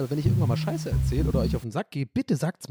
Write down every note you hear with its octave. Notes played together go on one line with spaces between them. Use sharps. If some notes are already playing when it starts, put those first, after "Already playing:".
G#2 C3 G3 G#3
D#3
F#1 C2
C2 D#3 C4
C#2 E3 F3 A3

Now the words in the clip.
Aber wenn ich irgendwann mal Scheiße erzähle oder euch auf den Sack gehe, bitte sagt's